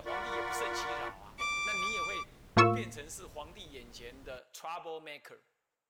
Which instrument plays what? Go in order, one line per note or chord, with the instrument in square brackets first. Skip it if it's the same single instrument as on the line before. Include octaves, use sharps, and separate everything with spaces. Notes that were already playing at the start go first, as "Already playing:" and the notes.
[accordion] F4 A#4 D5 F#5 B5 C#6
[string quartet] D6
[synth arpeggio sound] A2 A#3 F4 C#6 E6